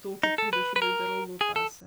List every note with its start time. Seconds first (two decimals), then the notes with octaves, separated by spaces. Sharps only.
0.23 D#4
0.38 A4
0.53 B4
0.76 B4
0.82 A#4
1.41 G#4
1.56 A4